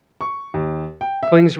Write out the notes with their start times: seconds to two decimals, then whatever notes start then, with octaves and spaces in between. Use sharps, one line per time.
0.21 C#6
0.54 D#2
1.01 G5
1.23 E5